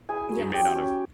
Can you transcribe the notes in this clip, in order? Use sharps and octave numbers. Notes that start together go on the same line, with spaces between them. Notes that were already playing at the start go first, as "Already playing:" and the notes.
E4 G#4 G#5
F#3
C#4 G4 G5
C#4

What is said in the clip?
you may not have